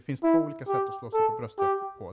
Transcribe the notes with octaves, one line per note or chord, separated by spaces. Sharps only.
E4
G4
A4
G4